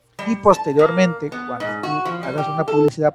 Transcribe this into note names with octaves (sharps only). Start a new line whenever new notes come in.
G3
A5
A#3
B3
G#2
F#4
F3
G3
G4
A4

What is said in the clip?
y posteriormente cuando tú hagas una publicidad